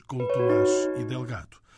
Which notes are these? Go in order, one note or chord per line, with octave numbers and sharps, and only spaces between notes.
B4
C#5
F#4
D#4